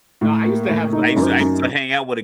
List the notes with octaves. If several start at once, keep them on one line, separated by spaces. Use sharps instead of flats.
A2
A#3
A2
D#4
F#2
F#2